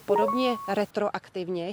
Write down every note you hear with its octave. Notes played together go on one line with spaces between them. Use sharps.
G#4
A#5
C#5
C#6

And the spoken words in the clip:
podobně retroaktivně